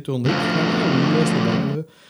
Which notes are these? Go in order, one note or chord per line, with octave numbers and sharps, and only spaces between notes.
D2 F3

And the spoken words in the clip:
tourner? Puis finalement, oui, là, c'est bon, là.